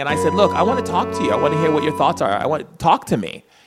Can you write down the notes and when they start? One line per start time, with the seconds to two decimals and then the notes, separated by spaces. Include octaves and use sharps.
0.09 F#2 A#3 B5
0.68 A3
1.14 B5